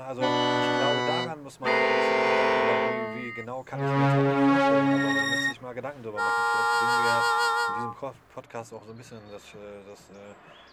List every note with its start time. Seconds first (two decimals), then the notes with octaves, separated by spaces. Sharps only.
0.21 B2 D4 F#5 B5
1.65 C3 A3 A#4 B4 D#6 A#6 C7
3.72 C#3
4.21 C#4
4.81 A#6
6.18 A#4 G#5 C6 D6